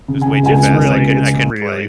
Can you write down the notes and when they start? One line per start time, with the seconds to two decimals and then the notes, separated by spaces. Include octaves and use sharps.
0.08 C#3
0.22 G#5
0.26 C#3
0.43 C#2 G#5
0.60 C#3
0.77 C#3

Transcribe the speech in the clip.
It was way too it's fast. really, I couldn't, I it's couldn't really play.